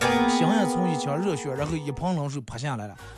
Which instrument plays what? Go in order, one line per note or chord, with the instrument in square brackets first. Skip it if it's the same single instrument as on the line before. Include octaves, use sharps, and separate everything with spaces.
[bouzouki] A#3 B3 G#4 G5